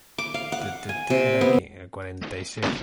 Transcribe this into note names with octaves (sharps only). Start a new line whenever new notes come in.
D6
F5
F#5
G#5
C3
B3